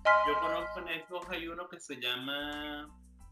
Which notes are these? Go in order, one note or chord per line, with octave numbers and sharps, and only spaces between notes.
D#5 G#5 C6 F6 B6